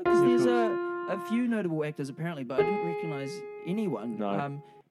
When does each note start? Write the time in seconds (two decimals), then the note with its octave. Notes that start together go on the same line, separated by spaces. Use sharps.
0.05 F4
2.58 G#4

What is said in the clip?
Because Yeah, there's a, a few notable actors apparently, but I didn't recognize anyone. No. Um,